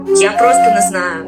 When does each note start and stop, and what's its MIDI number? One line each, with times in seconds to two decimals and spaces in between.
0.08 0.26 67
0.35 0.84 77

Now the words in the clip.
Я просто не знаю.